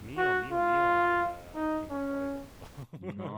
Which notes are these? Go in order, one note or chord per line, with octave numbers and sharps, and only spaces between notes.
F#4
F4
D#4
C#4